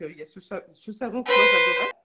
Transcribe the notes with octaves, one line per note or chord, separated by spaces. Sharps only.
B4 C5